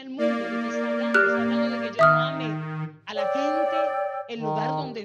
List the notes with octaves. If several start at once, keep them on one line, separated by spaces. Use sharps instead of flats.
A#3 D5
G4 F6 F#6
D#3 E5 D#6 F6
C#5 D5 G5 E6
D#3